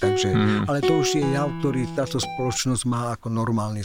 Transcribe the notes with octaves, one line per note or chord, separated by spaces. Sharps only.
F#4
F#4
E3
G5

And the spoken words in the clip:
Takže, mm. Ale to už je jav, ktorý táto spoločnosť má ako normálny.